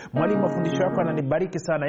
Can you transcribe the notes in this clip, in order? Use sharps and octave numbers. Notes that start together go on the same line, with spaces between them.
A#3 D#4
C#3
F3
C#3
A#3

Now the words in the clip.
Mwalimu mafundisho yako ananibariki sana.